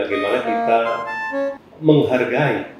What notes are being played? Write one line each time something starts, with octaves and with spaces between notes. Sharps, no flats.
D#5
A#3
C6
A5
C#4